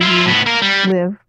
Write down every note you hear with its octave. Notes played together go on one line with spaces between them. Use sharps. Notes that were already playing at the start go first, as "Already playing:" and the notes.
E4 F4
A2 B3
A#3 A#4
G3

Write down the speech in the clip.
you live.